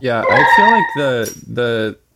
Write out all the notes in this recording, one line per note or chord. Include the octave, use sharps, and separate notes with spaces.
C5
B5
G#5
A#5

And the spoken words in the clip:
Yeah, I feel like the the